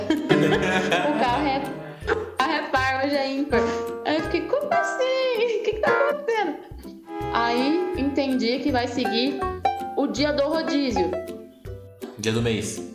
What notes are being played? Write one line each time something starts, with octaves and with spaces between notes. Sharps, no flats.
D3 D#3 G3
A#3
G#4
E4 G4
F4 G#4 A#4 B4
E4 G#4
G4
F#4
G5
E4
G#5
E5